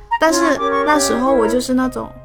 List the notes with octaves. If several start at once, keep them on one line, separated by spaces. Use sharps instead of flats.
A#5
C#4 F4 C#5 A#5
C#6
C#4 G4 A#4 C#5 D6
C#6
D6
C#4 G4 C#5
E4 A#4 C#5 C#6
A#5